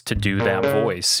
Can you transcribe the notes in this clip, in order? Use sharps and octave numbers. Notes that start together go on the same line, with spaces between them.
G#2
A#2
C#3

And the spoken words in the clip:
to do that voice,